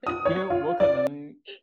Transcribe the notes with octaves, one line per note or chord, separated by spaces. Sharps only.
D#6
C#5
F4
D5